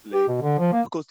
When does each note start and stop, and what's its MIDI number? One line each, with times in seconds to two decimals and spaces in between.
0.13 0.25 67
0.28 0.37 47
0.42 0.57 50
0.59 0.71 53
0.72 0.81 58